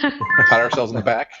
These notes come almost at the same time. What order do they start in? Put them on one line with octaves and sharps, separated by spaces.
C6 C7 A6 F6